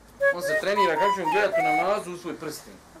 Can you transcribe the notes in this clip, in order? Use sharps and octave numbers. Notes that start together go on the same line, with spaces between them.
C#5
C#5
D#5
B5
A#5
B5
A#5
G#5
E5
F#5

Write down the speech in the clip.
On se trenira, kako će on gledati u namazu u svoj prsten.